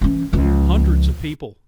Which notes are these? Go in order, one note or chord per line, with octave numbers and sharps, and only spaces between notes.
E3 C#4
C#2 F3